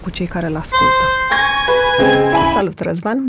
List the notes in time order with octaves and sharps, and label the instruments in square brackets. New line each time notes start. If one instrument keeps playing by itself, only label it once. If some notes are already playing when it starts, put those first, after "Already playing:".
[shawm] C5
[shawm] G#5 [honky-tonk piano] C#6 G#6 A#6
[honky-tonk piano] B4
C#3 G#3 C4
E4 G#5 B5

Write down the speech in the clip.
cu cei care îl ascultă. Salut, Răzvan!